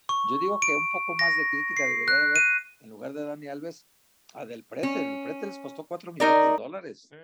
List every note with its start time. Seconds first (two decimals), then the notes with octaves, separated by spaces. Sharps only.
0.09 C#6
0.62 D7
1.19 A#6
1.77 C7
2.08 F#6
2.36 D#7
4.83 C#4
6.20 D#4 A#4 D5